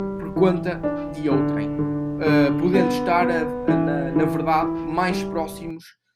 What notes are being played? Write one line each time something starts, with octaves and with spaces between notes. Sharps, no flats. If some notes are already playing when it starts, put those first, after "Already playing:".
Already playing: G3
E3
D4
D3
D3
D3
B3
B3
E3
E3
E4
G3